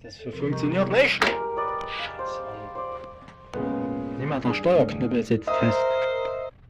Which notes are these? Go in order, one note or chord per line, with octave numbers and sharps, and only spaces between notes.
A6
A4
G2 C3 F3 C4 A#4
G3 G4 D#5 A#5 C#6 G6
G3 B3 C4 E4 G#4
G#3 G4 A#4
B4 D5 D#5
F5
C5
C5 D5
G#1 A#2 C#3 G#3 B3
G2 G#4
D2 A2
A#4 C5 D#5 E5 D#6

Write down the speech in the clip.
das für funktioniert. Nicht! Scheiße, Mann. Nimm mal, der Steuerknüppel sitzt fest.